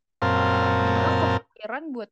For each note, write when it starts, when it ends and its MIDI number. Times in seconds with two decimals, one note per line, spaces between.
0.22 1.37 42
0.22 1.37 46
0.22 1.37 60
0.22 1.37 70
0.22 1.37 77
0.22 1.37 81